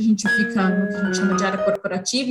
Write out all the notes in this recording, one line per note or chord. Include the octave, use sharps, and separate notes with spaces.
A#3 G#6
G#3
F6
F#3 F#6
F6
D#6
D#5